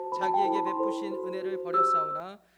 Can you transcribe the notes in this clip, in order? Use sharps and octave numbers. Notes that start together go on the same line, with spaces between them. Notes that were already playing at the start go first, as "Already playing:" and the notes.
Already playing: F#4 C5 A5
F#4 C5 B5
A5
G5
E4 A4 C5 A5
B5
C6
E4 A4 C5
F#4 C5
F#4 C5
G4 C5 E6